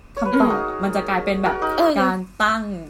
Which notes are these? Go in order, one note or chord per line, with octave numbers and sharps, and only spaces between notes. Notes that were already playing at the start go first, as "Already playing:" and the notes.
C#5
B4
A#4
G#4
D#4 F#4
F#4 A#4
D#4 F#4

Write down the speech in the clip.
คำตอบอะมันจะกลายเป็นแบบเออการตั้ง